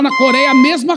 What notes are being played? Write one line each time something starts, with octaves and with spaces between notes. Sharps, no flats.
C6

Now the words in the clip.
na Coreia a mesma